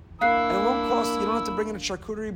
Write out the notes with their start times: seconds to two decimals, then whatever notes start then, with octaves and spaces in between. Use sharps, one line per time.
0.21 A#3 D4 F5 B5 E6 F#6 C7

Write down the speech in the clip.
And it won't cost, you don't have to bring in a charcuterie